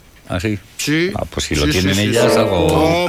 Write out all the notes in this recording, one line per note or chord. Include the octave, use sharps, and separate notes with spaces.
G#3 A#3 E4 A4 C5 D5
D#3